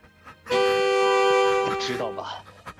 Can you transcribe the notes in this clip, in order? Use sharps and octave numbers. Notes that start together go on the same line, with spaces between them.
G4 B4